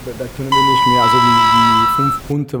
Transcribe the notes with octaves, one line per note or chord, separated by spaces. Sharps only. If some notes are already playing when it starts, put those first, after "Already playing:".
B5
E6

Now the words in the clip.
da, können wir nicht mehr. Also die, die fünf Punkte,